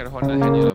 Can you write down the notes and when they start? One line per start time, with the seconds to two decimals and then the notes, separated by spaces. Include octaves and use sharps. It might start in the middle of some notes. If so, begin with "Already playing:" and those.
0.22 C#3
0.41 A#3